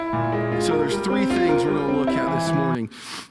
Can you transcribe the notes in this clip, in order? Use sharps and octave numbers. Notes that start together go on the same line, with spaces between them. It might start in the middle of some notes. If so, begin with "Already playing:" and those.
Already playing: E4
A#2
G#3
F4
A#4
G3
C4
F4
A#4
G3
C4
E4
E3
E3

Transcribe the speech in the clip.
So there's three things we're going to look at this morning.